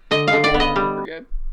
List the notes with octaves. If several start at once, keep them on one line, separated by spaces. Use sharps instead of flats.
D3 D#5
F5
D3
D5
B3
D#5
G3